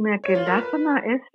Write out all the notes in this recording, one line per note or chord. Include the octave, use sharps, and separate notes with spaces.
C#5
F4
A#4
B4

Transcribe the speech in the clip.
mehr gelassener ist